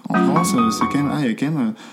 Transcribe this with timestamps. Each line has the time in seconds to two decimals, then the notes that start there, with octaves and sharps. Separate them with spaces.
0.14 F#3 A3 C#4 F4 D#6
0.36 C#6
0.58 D#6
0.81 C#6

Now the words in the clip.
En France, euh, c'est quand même, ah, il y a quand même